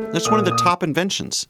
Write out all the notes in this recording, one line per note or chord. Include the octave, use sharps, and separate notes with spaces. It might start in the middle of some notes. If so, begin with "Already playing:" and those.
Already playing: A3
A#2 D#6
D#6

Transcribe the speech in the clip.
That's one of the top inventions.